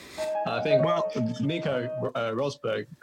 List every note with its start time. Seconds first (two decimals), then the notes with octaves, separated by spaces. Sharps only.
0.17 D#4 A5
0.35 G#5
0.45 D#4
0.52 F#5
0.70 D#4 D#5
0.79 C#5
0.88 D#5
0.96 A4
1.22 A4
1.48 D#4
1.67 C#5
1.73 D#4 D#5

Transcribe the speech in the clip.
I think Well, Nico uh, Rosberg.